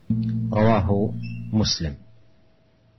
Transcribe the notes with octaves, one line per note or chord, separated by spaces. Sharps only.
A#1 A#2 A3 A#3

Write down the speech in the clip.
رواه مسلم.